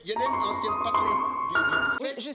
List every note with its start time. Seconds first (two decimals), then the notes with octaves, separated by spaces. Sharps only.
0.16 A#5
0.26 C#6
0.33 C6
0.51 C6
0.68 D#6
0.81 C#6
0.94 C6
1.07 C#6
1.55 F6
1.73 F6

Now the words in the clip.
Yellen, ancienne patronne du, du, FED.